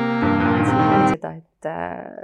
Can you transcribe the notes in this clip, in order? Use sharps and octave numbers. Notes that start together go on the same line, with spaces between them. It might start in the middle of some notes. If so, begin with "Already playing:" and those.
Already playing: C3 A#3
G2
G2
A#2
D#3
C3 C4
D#3
G3